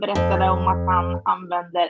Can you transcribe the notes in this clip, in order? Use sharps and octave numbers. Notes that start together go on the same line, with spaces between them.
F2